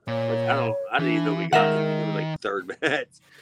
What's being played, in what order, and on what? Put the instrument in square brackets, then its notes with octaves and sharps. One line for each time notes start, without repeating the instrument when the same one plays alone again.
[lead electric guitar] A#2 [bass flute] C#5
[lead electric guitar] E3 [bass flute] D4
[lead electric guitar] D#3 [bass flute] G#3 [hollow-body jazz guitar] A#4 E5 F#5